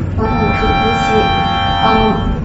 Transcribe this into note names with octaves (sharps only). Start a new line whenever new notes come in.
C#3 A4 G5